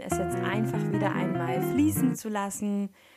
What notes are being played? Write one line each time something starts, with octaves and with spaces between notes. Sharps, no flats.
E2 F4
B2 F#3 B3
C3
D#3 G#3
C3 D#4
D4
D#4
D#3 G3 B3
E4
C3 F4
F#4
D#3 G3 C4
F4
G2
D3 F3 A#3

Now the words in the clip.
es jetzt einfach wieder einmal fließen zu lassen,